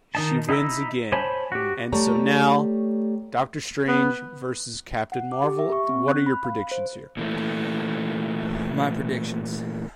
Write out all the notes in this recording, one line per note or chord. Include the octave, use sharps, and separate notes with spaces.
D#3 D#4 A5
D#4 E4 G5 A#5 E6
C5 C#5 G#5 A5 B5
F#4 G4
G3 A3 C#5 A#5
B3
F#5
D6
G4
E5
C#6
C4
F#6
B5
F5
C5
A#2 E3 A3